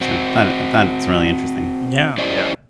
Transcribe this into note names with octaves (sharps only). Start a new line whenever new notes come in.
C4 F#4
C#4 E4 G4 C5 D5 D#5